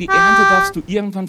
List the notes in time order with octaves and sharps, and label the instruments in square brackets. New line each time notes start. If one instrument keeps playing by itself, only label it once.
[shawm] G4